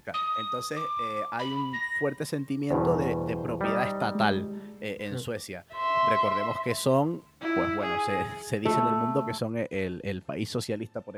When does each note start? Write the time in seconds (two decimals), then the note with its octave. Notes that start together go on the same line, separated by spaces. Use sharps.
0.14 D#6
0.76 D6
1.39 B5
1.73 A#6
2.71 E2 G2 B2 C5
3.61 G3 D#4
4.15 G#3
5.73 E5 C6
7.42 E4
7.81 G#4
8.65 A3